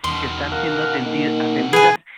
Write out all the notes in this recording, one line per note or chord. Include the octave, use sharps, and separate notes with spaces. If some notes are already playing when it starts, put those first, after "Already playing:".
E2 B2 D#3 C6
A#4 F5 F#5
A#3 D#4
G#4 B4 G#5